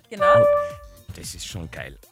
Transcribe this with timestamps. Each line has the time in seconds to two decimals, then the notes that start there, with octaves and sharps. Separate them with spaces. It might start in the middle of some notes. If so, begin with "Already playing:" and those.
0.21 D5